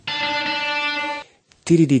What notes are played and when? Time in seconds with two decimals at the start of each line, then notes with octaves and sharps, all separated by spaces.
0.08 D4
0.23 D4
0.47 D4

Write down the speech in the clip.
Tiridi,